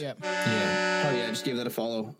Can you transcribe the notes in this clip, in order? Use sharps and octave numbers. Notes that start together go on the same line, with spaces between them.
F#3 D4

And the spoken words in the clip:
Yeah. Yeah. Hell yeah, I just gave that a follow.